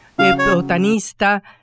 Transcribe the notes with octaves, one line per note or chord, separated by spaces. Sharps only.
C#3 F#3 C#4 F5
C#5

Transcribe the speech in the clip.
eh, otanista